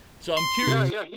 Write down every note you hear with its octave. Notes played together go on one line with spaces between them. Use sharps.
C6
C3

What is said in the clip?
So I'm curious. Yeah, yeah.